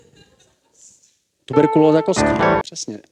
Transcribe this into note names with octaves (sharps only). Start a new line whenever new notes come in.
A4
D2 A2 D4 D#5
E3 G3 A4 C5 C#5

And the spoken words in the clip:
Tuberkulóza kostí, přesně.